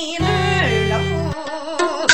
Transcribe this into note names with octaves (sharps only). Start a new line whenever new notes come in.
F2 C#3 F3 F#4
G4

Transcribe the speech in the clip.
难路，